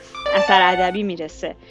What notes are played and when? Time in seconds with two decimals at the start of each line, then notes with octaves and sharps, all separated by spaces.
0.15 D6
0.26 D5
0.37 A5
0.48 F#5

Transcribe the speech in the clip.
اثر ادبی می‌رسه.